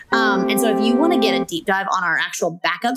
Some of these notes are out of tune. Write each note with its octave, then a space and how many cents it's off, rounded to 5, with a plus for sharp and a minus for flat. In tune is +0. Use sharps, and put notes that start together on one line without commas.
A3 +20 C4 -5 G4 +0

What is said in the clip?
Um, and so if you want to get a deep dive on our actual backup